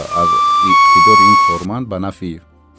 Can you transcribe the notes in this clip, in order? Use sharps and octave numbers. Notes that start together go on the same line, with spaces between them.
D6
C#6